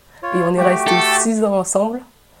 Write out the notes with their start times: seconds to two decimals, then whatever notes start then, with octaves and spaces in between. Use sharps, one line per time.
0.23 F4 C#5
0.57 A3 F#4 G4 G5
0.88 A4